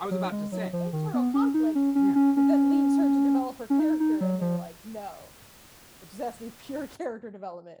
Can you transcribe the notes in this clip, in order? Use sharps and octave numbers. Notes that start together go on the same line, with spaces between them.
F#3
G#3
F#3
F3
D#3
B3
C#4
D#4
C#4
C#4
C#4
C#4
C#4
D#4
D#4
F#3
F3